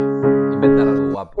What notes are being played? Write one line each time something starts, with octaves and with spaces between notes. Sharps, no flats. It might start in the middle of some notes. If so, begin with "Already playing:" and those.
Already playing: C#3 G#3 C#4
C#3 G#3 C#4
C#3 G#3 C#4